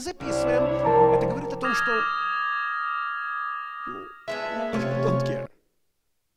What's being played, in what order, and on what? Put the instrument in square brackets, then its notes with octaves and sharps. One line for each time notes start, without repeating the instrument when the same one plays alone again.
[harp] C2 [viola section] D4 E4 C#5
[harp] F3 C4 [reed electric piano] A#4 A5 A#5
[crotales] D6 D#6 F6 G#6 A#6 F7
[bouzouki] G#3 B3 D4 [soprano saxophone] E5
[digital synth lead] C3 [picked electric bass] A3 [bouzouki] C#4 F4 [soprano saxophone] C#5